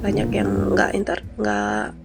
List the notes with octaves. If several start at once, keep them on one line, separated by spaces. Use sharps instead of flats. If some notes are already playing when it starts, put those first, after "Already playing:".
G#2
D3
A#2
G#2
G2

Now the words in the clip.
Banyak yang nggak inter nggak